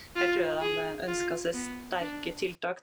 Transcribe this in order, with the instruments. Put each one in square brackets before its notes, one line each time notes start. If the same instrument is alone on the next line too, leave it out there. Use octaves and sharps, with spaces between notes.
[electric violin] F4
G#4
F4
B3
D4